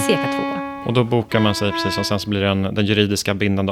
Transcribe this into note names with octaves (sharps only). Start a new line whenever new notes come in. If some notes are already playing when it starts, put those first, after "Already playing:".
Already playing: C#4
E4
E4